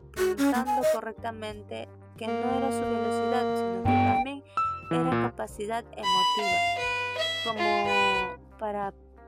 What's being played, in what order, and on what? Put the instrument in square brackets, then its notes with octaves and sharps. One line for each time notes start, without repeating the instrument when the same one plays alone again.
[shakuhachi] F#4
C#4
A#3
G#5
D#5
[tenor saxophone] A#3
[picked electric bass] G2 B3 [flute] G5
[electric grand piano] E6
E3
A#2
[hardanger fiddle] B5
F5
B4
E5
F4
B4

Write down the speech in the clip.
apuntando correctamente que no era su velocidad, sino que también era capacidad emotiva, como para